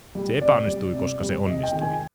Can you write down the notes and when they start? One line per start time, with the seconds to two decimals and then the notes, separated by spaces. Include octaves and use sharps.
0.15 G3
0.41 C3 D5
0.67 G3
0.94 C3
1.20 G3
1.46 C3 D#5
1.63 G5
1.72 D#3 G#3
1.81 G#5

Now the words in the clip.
se epäonnistui, koska se onnistui.